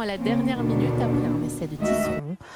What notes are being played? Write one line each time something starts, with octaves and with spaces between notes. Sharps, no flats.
C#3 A#3 C4 C#4
D#2 B2 D3 D#3 D4
D2 D#3 G#3 F#4 D#5 E5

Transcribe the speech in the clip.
à la dernière minute après un essai de Tisseron.